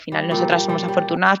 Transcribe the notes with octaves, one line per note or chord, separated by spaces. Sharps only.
G3
A#2 G3
G3
G3
G3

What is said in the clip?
final nosotras somos afortunadas